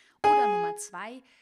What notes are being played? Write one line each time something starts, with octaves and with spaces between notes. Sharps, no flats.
G#4 G#5